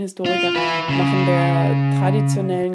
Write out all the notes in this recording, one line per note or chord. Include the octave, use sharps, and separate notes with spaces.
F4
E4 B4
C#3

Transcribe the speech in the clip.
Historiker machen der traditionellen